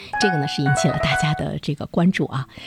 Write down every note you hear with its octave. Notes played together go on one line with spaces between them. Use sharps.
G#5
F#5
F#5
E5
D#5
E5
F#5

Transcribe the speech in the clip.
这个呢是引起了大家的这个关注啊。